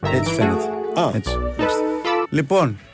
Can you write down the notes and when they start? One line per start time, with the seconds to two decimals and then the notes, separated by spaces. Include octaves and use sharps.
0.03 G1 D#3 E5 A#5
0.23 E3 D7
0.41 A3 F#4 G#4
1.26 B1 D5
1.59 D#4 A4 B4
2.04 F4 A4 B5 D6 E6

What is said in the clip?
Έτσι φαίνεται. Α, Έτσι. μάλιστα. Λοιπόν,